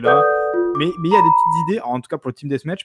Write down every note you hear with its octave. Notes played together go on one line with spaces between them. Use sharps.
A4 B4 D5 F#5 D#6 G6
F4
D6
A#5 B5